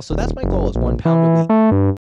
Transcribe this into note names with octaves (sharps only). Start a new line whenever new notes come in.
D#1
F#1
A#1
E3
A3
G2